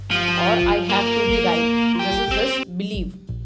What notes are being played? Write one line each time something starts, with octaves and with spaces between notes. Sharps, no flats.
F3 F4
A#3 A#4
G4
C4